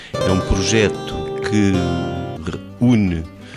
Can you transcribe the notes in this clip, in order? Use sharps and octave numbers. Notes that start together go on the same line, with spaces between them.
D2 C3 D#3 D5
C5
D5
G4
G4
G4
C3 D#3 G3 F4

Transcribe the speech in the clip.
É um projeto que une